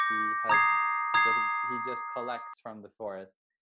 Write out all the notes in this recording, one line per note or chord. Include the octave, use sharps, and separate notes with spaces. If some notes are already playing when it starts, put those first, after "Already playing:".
Already playing: D6 G6 A#6 C#7
A#5 D#6 G#6 C7
A#5 D#6 G#6 C7